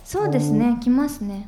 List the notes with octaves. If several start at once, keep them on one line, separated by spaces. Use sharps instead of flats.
D3